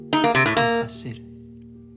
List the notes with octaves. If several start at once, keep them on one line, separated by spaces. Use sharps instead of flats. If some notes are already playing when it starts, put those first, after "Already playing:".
D#4
A#3
C3
A2
A#3